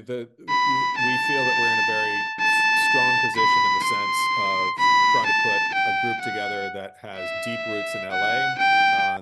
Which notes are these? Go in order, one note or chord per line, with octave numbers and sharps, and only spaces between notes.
B5
A5
A5
B5
C6
B5
A5
G5
F#5
E5
F#5
G5